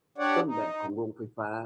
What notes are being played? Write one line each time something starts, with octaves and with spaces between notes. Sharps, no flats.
D4 G4 C#5 D5 F#5
D#4